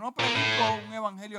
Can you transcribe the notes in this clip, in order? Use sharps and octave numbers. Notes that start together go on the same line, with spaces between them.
A#2
A#3
A2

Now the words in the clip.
no predico un evangelio